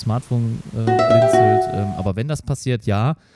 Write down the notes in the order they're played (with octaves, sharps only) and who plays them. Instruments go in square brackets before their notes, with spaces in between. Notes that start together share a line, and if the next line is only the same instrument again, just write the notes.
[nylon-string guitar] F#4
E5
E5
G4
F#4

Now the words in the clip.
Smartphone äh, blinzelt. Ähm, aber wenn das passiert, ja.